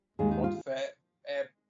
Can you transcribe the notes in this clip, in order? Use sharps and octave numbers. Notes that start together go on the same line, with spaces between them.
D#2 D#3 G#3 G#4
D#4
F4